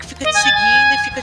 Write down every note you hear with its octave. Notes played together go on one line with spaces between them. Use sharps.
D#5
G#5
A6
G#5